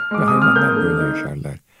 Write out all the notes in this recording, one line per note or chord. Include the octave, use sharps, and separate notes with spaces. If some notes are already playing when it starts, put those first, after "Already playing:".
Already playing: F6
G#3 D6
D#6
C4
F6
A#3 G6
D3
D#4